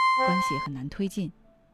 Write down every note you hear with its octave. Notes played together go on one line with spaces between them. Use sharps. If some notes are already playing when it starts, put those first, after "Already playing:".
Already playing: C6
C4